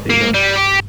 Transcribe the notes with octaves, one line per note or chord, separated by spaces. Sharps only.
A#3
G3
G4